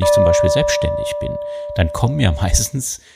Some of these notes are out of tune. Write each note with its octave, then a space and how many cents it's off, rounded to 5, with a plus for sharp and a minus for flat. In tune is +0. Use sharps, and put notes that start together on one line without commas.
D5 +0 B5 -30